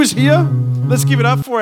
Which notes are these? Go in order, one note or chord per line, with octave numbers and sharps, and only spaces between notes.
C#3
B2
C#3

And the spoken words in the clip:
is here? Let's give it up for